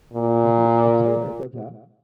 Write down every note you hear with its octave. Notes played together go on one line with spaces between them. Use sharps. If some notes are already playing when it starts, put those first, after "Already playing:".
A#2